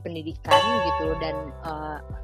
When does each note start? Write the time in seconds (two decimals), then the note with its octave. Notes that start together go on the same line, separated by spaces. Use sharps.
0.51 C#5 A5 F#7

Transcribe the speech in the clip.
pendidikan gitu dan uh,